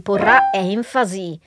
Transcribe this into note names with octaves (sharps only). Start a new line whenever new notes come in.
D#5
F4
G5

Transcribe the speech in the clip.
porrà enfasi